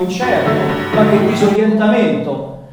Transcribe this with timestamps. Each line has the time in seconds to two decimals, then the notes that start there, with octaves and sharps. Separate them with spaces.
0.22 G2 F#4
0.45 D3 F#3 A3
0.69 G2
0.93 D3 F#3 A3
1.16 A2
1.40 G3